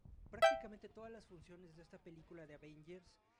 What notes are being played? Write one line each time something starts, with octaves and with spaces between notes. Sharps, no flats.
E5 G5 G6